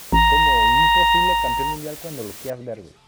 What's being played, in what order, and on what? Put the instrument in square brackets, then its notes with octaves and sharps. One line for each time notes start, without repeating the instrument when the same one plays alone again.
[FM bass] A1 [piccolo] A#5